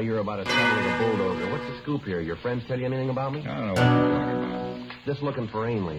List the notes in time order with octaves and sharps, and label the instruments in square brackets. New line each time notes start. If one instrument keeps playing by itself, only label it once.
[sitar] A#2 B4
[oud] B2 F#3 D4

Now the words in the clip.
You're about as subtle as a bulldozer. What's the scoop here? Your friends tell you anything about me? I don't know what you're talking about. Just looking for Ainley.